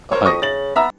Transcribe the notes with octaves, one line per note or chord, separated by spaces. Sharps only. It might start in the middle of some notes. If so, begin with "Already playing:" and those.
A#4 C5 C#5
F2 C#6 D#6 A#6
C#3 A6 F#7
B3 E5 A#5 E6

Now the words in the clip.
はい。